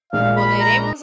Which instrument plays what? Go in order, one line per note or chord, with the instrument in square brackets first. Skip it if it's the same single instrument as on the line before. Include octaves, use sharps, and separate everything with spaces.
[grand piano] A#1 A#2 G#3 D#4 [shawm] F5
[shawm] B5
A#5